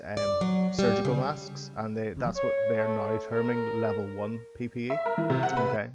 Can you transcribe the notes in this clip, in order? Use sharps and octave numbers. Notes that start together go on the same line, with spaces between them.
D5
F#3
G3
C#3
C#5
A3
A#4
E5
A#4
E3
C3
F#5
B4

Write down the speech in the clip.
um, surgical masks, and they, mm-hmm. that's what they're now terming level one PPE. Okay,